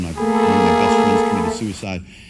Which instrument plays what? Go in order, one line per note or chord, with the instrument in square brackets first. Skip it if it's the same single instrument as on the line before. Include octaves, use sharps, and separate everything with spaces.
[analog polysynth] A3 A4 B5 [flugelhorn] A#3 [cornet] G#4